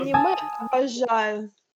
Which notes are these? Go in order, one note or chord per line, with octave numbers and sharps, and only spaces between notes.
G#5 A5 D#6 E6 G#6 A6